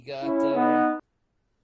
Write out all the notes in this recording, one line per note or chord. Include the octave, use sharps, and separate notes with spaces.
C#4 E4
B3 D#4